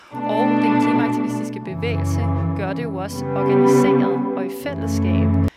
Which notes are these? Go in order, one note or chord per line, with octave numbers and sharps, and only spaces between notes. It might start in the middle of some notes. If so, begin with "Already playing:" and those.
B2 A3 D4
F#2 C#3 E3
C#3 G3 B3
F#2 C#3 E3 A3